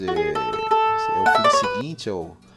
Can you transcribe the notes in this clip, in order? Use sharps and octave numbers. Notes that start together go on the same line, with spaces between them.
F#4
G#4
A4
A4
A4
F#5
E5
D5
C#5
B4